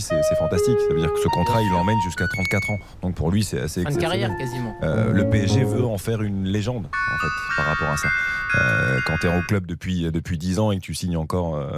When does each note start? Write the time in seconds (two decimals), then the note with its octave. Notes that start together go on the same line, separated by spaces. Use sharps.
0.10 D#5
0.55 G#4
1.28 A#5
2.17 F#6
2.34 C#7
3.95 F4
4.29 A5
4.52 A5
4.93 A2
5.18 C#4
5.49 G#2
5.72 F4
6.93 C#6 D6 F#6 A6 C#7
7.20 D6 D#6 E7
7.49 D6 F6 G6 A#6 E7 F7
8.03 F#6 G6 C7
8.49 F6 F#6 G#6 C7 D#7
8.94 C7 F7